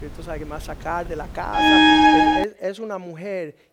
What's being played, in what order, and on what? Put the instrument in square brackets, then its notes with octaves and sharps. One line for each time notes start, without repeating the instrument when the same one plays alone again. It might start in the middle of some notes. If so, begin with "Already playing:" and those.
[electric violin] D#4 G#5